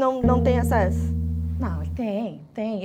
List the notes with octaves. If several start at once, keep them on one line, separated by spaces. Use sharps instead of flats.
E2 A#3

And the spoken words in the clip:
não, não tem acesso? Não, ele tem, tem.